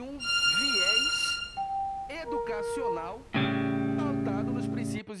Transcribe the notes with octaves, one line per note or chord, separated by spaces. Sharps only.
F6
G5
A#4
A2 C#3 G3